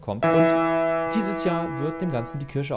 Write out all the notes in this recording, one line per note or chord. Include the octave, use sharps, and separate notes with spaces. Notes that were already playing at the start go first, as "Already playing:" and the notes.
E3 E5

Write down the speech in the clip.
kommt. Und dieses Jahr wird dem Ganzen die Kirsche